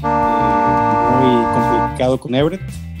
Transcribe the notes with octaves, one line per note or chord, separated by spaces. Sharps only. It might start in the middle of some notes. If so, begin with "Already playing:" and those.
A#3 D4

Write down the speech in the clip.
eh, muy complicado con Everett.